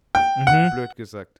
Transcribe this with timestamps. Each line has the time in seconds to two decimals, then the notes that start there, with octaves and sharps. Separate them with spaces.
0.15 G5
0.47 F#5